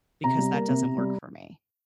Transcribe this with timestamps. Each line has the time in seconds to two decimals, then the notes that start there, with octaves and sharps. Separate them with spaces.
0.24 C3 A#5
0.38 G3
0.53 A#3
0.68 C3
0.83 C3
0.98 G3